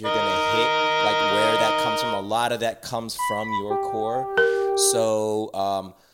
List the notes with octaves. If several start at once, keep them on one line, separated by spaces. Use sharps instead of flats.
A#4 D#5
B5
G4
A#4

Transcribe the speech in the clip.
you're gonna hit like where that comes from. A lot of that comes from your core. So um,